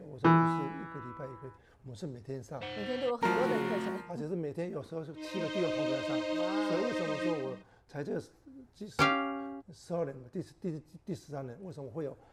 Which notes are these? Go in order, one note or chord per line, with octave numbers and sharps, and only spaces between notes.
E3
C5 F#5
F3 A3 C4 F#4 A#4
D#4 C5 D#5
C#4 G4 F5